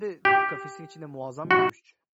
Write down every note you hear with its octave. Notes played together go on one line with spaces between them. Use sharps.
G4
F#4